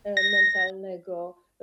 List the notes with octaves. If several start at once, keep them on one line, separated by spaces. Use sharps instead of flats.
A#6